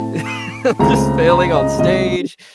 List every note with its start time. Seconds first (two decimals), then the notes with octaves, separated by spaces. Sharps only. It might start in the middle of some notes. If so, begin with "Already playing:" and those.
Already playing: A2 A3 C4 A5
0.79 C#2 C#3 A3 C4 A#5
1.30 A#5
1.55 D#5
1.79 C#2 C3 F#3 D#5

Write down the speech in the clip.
just failing on stage